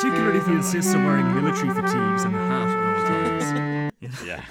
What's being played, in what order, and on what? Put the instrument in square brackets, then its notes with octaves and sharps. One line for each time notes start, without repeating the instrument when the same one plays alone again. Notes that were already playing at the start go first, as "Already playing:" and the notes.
Already playing: [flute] G4
[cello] E3
F#3
[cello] G3 [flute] F#4
[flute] E4
[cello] F#3
[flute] G4
A4
G4
[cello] F#3 [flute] A4
[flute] G4
A4
G4
A4
G4
A4
[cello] E3
D3